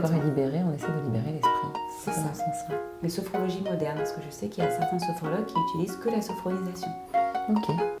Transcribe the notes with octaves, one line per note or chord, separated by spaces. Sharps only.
D#4 F#4 A#4
D#4 F#4 A#4
D#4 F#4 A#4 B5
A#5
D#4 F#4 A#4 G#5
F5
F4 G#4 B4
F4 G#4 B4 F#5
D#5
F4 G#4 B4
F4 G#4 B4 F5
F#5
G#5
C#4 F#4
B5
C#4 F#4
G#5
A#5
C#4 F#4
F#5
C#4 F#4 A#4 F5
F#5
A#5
A#5
F4 G#4 B4 G#5